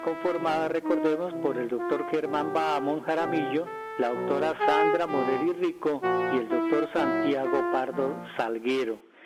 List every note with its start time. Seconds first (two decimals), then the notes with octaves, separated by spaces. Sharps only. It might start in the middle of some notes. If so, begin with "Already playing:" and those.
Already playing: E4
0.36 C#3 F#3
0.84 D#4
1.30 C3 E3 E4
1.78 F4
2.25 A#2 F#3 G4
3.19 C3 D#3 F#3 G4
3.66 A4
4.14 B2 F#3
4.61 G#4
5.07 B2 F#3 G4
6.02 A#2 F3 F#4
6.50 E4
6.96 A#2 F#3 E4
7.44 F4
7.92 A#2 F3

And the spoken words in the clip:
conformada, recordemos, por el doctor Germán Bahamón Jaramillo, la doctora Sandra Morelli Rico y el doctor Santiago Pardo Salguero.